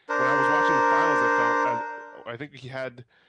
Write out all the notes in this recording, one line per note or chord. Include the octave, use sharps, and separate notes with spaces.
D4 A#4 C5